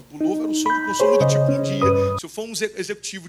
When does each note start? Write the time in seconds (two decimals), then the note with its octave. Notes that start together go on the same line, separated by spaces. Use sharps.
0.21 D#4
0.66 B5 G6
1.00 G#4 C5 C#5
1.21 C#3 D#5
1.49 C#4
1.82 G2 B4 D#6